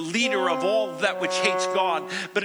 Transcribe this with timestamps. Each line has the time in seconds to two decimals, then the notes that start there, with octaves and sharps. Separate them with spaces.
0.22 C4
1.02 F#3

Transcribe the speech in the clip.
leader of all that which hates God. But